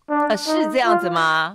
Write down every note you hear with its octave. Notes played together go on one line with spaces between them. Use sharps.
D4
D#4
F4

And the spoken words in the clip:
啊，是这样子吗？